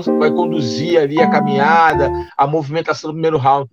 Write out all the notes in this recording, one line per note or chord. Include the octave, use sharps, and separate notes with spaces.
A#3 D#4 G4 C5
G3 A3 F#5 B5
D#2 F4 A5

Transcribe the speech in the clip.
vai conduzir ali a caminhada, a movimentação do primeiro round.